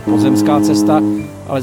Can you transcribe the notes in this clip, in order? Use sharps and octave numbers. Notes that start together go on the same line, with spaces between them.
G#2